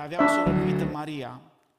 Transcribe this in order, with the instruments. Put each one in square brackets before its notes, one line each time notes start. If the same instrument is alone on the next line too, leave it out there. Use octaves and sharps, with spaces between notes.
[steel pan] D4 E5
[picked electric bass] D2 F#3